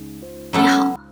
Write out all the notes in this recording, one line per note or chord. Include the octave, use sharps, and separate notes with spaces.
F#3 B3 C#4 A4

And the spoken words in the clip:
你好，